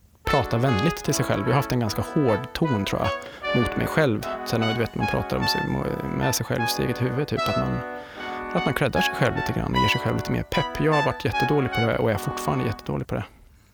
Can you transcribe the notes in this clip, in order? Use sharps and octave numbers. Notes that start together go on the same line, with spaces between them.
G#3 D4 F#4 A4
G#4
A3 C#4 E4
A4
B3 E4
A4
B3 E4 B4
C#5
G#3 D4 F#4 D5
G#3 B3 F#4 E5
F#5
G#3 C#4 F#4 G#5
A5
B3 E4
A5
G#3 B3 D4 F#4 G#5
B3 D4 F#4 E5
G#3 B3 D4 F#4 F#5
F#5
A3 C#4 F#4 G#5
A5
A3 D4 F#4 B5
B3 E4 B5
A5
G#3 C#4 F#4 G#5
F#5
G#3 B3 D4 F#4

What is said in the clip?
prata vänligt till sig själv. Jag har haft en ganska hård ton tror jag, mot mig själv. Sen du vet man pratar om sig, med sig själv, sitt eget huvud, typ att man, att man creddar sig själv lite grann och ger sig själv lite mer pepp. Jag har varit jättedålig på det och är fortfarande jättedålig på det.